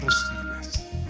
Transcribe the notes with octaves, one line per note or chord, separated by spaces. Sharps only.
F6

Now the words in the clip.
recibes.